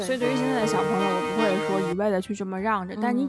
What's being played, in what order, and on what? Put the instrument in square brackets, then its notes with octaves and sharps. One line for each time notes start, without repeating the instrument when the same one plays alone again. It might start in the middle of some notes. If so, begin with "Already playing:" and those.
[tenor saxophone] D3 [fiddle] D#4
[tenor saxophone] D#3 [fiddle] D#4
[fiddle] D#4
D#4